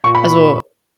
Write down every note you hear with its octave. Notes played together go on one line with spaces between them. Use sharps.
A#2 C#6
B5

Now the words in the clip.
Also